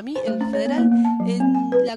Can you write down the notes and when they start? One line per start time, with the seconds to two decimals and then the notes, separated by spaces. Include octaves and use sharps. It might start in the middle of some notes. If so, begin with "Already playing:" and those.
0.16 C5
0.28 A3
0.41 C#4
0.53 C#5
0.65 B3
0.78 A#3
0.92 A#3
1.05 A5
1.20 F#3
1.40 C4
1.55 G#5
1.72 B4